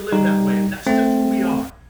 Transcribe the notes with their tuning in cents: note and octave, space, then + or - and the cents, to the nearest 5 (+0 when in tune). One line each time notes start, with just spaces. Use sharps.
G3 +0 D#4 +0 G4 +0
A3 +0 C4 +0